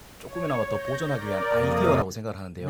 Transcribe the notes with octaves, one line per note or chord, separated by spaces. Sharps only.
C#5
G6 A#6
A#4 D5
F2 C3 A#3 D#6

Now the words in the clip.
조금이나마 더 보존하기 위한 아이디어라고 생각을 하는데요.